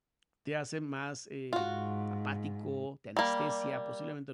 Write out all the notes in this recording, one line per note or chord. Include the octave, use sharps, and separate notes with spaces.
G#2 F4 F#4
G3 A#3